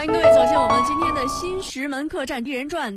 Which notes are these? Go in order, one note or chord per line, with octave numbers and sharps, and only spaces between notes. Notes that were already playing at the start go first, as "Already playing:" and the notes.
A4
E5
G#5
B5
C#6
D6